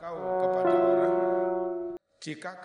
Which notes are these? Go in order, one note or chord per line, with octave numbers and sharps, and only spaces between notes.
F#3
F4 E5